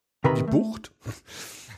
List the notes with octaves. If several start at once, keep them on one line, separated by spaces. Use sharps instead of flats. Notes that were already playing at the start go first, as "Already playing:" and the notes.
C3 D#3 A#4 B4 A#5 B5
A3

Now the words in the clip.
Die Bucht